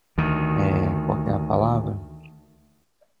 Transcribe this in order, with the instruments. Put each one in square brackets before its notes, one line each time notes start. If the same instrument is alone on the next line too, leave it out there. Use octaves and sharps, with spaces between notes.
[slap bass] D2 D#3